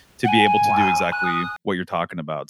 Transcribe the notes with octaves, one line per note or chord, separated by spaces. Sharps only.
F#5
G#5
F#6
D#6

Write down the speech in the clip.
to be able to do exactly what you're talking about.